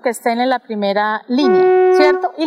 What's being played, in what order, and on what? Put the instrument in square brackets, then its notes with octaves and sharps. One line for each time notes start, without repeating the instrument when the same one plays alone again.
[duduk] F#4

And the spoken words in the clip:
que estén en la primera línea, ¿cierto? Y